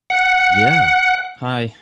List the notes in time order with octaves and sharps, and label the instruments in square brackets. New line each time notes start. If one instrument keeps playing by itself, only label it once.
[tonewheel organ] F#5